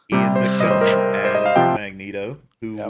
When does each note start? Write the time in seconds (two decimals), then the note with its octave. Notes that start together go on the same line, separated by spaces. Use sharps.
0.12 C3 G3 G4
0.36 C5
0.60 D#5
0.71 C5
0.81 A#4
0.92 C5
1.25 C5
1.35 D#5
1.46 F5
1.56 C3 F3 G5